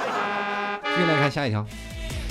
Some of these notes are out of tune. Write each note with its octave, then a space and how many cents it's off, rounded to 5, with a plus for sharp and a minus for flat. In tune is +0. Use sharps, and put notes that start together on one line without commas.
G#3 -25 G4 +35
D4 -15 G#4 +0 D5 +0